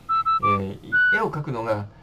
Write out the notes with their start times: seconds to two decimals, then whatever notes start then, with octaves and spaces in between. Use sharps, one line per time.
0.09 E6
0.26 E6
0.43 D6
0.93 F#6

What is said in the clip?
えー絵を描くのが